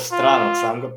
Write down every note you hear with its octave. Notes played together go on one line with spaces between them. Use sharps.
F4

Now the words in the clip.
stran od samega